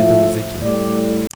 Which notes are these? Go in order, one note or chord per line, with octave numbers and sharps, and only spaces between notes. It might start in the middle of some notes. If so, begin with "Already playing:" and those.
Already playing: A2 F3 E5
A2 G3 D5